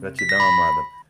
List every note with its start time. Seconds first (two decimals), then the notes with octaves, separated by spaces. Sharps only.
0.19 B6
0.29 A#6
0.40 B5